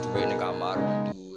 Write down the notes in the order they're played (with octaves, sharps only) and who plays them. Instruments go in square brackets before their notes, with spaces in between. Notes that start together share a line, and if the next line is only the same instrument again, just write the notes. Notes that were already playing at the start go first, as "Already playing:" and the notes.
Already playing: [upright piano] B2 A#3 D#4
B2 A#3 D#4 G#4 B4
C#3 G#3 B3 D#4